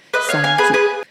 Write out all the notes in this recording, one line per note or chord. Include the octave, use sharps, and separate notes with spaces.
B4 D#5
C#5 F5
F5 G#5
G#4 B4
G#4 B4